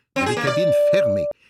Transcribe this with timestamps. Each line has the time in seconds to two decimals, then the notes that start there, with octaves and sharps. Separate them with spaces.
0.16 C4
0.26 G#4
0.37 A#3
0.47 D5